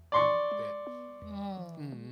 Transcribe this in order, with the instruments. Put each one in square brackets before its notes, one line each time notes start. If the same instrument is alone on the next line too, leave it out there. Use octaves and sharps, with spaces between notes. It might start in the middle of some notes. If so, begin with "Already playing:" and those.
[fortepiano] D5 C6 C#6